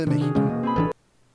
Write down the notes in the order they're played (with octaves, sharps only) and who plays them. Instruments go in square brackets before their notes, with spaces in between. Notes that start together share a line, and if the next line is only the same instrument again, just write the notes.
[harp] C3 [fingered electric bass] D#3 D4
[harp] C#4 F#4 G#4
[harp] E1 [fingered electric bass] C#3 G#3 C#4
[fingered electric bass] A#3 [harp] D#5
[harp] C4 G#4 B5
[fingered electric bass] A1 E3 D4 [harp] A4 B4 C#5